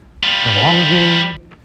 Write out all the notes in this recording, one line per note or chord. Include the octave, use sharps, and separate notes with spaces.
G3 F4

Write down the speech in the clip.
the longing,